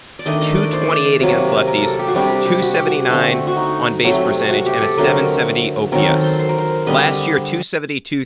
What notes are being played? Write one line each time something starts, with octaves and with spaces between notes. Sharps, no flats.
D5
D#3 A3 D4 D#5
D#5
D5
C5
D5
C5
C3 F#3 A#3
A#4
A4
G4
F#4
C3 G3 D4 G4
G4
F#4
G4
F#4
D3 A3 C4
F#4
D#4
C3 F#3 A3 C4
F#4
G4
A4
D3 F#3 A3 C4 A#4
D#3 F#3 C4 A#4
A4
C5
C5
A#4
C5
D3 G3 C4 D#5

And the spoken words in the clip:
228 against lefties, 279 on base percentage, and a 770 OPS. Last year, 272,